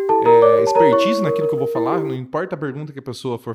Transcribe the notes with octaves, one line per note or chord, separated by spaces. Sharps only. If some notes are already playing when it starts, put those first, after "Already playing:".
Already playing: G4
E4 A4 A5
A#4 A#5
C#5 D5 D6
G4
A5
A#4 C#5 A#5
E4 C#5 C#6
C#5
A#4
A#4
A#4
E4
G4